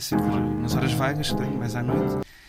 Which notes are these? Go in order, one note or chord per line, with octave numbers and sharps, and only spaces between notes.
D#2 D#3 G#3
G#1 G#2 D#3
D2 C3 D#3 G#3
D2 C3 G3 D4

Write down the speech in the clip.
sempre claro. nas horas vagas que tenho, mais à noite